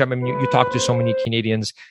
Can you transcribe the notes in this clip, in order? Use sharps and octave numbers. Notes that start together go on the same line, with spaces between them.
A2 E3 G3 B4
C#3 F3 A#3 C5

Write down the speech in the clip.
I mean, you, you to so many Canadians